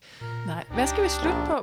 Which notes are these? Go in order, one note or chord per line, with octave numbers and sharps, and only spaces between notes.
A#2 A#4
C#2 D4 D#4 G4
A#1